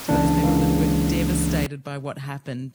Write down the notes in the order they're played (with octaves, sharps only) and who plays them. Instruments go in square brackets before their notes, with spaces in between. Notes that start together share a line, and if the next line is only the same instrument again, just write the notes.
[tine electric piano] C#2 C#3 E3 A#3 D4
C#2 C#3 E3 A#3